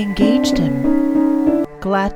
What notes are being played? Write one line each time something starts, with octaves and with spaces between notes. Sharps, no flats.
C4 D4
D4
B3 C#4
C#4 D#4
C#4 D#4
D4 E4